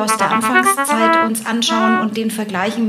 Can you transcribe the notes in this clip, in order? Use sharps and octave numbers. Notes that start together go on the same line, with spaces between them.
A3
G3
A3
A3
F#4
G4
C#4
D4
E4
E4
F#4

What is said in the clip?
aus der Anfangszeit uns anschauen und den vergleichen